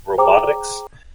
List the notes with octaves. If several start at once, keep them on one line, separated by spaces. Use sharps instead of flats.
G#4 C5 G5 A#5 D6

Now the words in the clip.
Robotics, Yes,